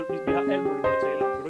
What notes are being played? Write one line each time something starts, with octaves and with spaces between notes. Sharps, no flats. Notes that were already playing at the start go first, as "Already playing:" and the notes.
Already playing: C5
G4
C#4 G#4
C#4
G4
C5 D#5
G4
G4